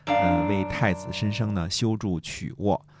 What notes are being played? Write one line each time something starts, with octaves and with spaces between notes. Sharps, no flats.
F#2 D4 F5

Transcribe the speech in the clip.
呃，为太子申生呢修筑曲沃，